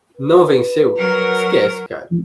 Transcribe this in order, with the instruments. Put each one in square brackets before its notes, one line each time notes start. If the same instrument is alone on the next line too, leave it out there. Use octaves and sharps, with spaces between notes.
[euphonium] B4
[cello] F#3 [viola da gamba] A#4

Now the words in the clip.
Não venceu? Esquece, cara.